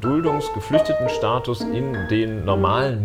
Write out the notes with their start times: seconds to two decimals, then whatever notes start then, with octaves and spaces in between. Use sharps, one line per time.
0.04 E6
0.26 A4
0.73 D#5
1.05 A#4
1.60 A#3
1.94 G#6
2.49 G3